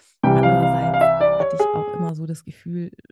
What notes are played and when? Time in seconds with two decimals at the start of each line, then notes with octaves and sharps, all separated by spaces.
0.23 C2 C3 E3 G3 G5
0.43 F5
0.62 F5
0.82 F5
0.94 F5
1.01 E5
1.21 D5
1.40 C#5
1.59 G#4